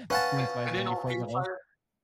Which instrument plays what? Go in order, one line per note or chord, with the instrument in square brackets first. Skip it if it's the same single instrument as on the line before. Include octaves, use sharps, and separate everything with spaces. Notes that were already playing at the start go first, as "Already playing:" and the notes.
[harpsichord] C#4 F#5 A5 [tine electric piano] B4 F5 G#5